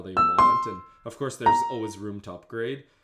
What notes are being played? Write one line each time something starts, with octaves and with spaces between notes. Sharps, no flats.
E6
C6
A#5